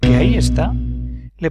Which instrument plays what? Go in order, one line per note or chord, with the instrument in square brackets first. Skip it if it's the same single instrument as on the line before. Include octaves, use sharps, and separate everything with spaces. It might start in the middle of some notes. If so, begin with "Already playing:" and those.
[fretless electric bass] A#1 B2